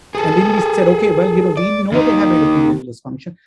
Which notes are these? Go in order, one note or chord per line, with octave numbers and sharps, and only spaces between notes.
G#4 A4
D5
D#2 D#4